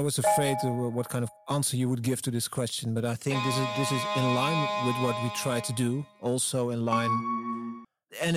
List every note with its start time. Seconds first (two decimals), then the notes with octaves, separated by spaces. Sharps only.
0.24 D#5 G#5
3.30 G#3 D#5
6.92 A#2 C#6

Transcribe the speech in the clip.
was afraid of what kind of answer you would give to this question, but I think this is this is in line with what we try to do, also in line, and